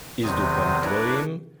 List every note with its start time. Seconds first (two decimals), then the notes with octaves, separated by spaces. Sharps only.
0.23 E2 C3 D#3 F#3 C4 D#6
0.82 D4 E4 A#4 B4 C#5 D5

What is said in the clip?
i s duchom tvojim.